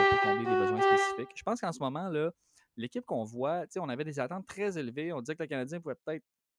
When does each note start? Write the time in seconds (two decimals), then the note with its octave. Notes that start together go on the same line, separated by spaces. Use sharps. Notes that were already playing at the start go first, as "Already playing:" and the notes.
Already playing: G4
0.46 F#4
0.79 G4